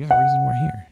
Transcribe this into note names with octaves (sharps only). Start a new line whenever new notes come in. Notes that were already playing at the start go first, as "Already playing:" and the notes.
F#5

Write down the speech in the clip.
you're the reason we're here.